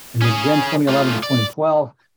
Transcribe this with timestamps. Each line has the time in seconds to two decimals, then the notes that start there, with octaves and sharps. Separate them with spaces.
0.22 C#4 G#4
0.89 A3 F4
1.23 D5